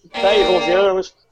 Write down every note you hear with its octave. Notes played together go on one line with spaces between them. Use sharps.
A#3 D5 G5